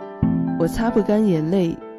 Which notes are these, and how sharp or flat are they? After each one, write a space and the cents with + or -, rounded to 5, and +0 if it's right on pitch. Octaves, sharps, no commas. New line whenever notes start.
E3 +35 A3 +0 C4 -15